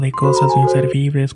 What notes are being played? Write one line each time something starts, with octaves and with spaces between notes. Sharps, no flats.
C6
F#4 A4 C5 B5
A#5
G#5
F#4 A4 C5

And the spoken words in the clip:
de cosas inservibles